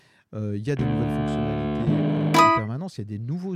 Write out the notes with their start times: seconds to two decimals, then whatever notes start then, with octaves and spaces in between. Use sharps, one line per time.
0.79 D2
1.87 D#3 G#3 D4
2.34 E4 B5 D#6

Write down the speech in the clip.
euh, il y a des nouvelles fonctionnalités euh, en permanence, il y a des nouveaux